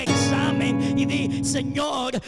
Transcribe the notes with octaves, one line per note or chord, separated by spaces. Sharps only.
G2 A#2 C#3 C#4 B4 C#5